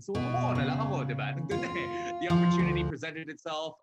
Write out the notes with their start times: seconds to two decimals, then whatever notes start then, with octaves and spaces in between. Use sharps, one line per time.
0.15 B2
0.55 C#3
1.51 F4
2.30 F3
2.59 D2